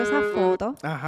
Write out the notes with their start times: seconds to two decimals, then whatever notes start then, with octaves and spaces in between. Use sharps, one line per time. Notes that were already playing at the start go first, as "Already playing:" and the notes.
Already playing: G#3
0.34 F#3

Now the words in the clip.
esa foto